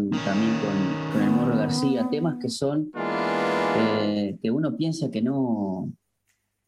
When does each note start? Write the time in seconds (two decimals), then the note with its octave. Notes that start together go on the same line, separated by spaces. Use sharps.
0.13 D#3 C#4
1.12 B3
2.96 E3 G#3 A#3 B3 D4 F4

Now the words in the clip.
también con, el Morro García, temas que son, eh, que uno piensa que no,